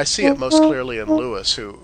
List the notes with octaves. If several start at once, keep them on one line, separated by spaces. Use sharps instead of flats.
C#4
D#4
D#4